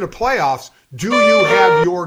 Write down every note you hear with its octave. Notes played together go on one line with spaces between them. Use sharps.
D5
A#4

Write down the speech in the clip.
the playoffs, do you have your